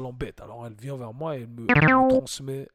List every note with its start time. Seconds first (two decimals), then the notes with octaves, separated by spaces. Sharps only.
1.69 B3
1.75 D3
1.82 D#3
1.88 C4